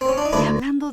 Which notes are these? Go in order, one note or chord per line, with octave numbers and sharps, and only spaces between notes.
C4
C#4
D4
D#4
D2 D4 E4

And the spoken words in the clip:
Y hablando